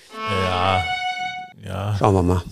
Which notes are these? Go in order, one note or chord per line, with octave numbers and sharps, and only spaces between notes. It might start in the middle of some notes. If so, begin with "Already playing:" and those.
A3
F#5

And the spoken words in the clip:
Ja, ja, Schauen wir mal.